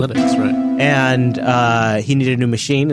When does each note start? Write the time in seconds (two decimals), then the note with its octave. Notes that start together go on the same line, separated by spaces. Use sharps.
0.15 B3 C4 E4 E5 F5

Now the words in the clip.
Linux, right? And uh, he needed a new machine.